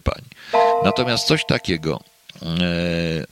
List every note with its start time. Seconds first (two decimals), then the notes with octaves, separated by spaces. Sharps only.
0.53 A#4 E5 F5 A5 C6